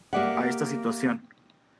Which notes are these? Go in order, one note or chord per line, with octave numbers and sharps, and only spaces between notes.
A#3 G4 G#4 D5 E5 F#5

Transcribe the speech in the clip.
a esta situación.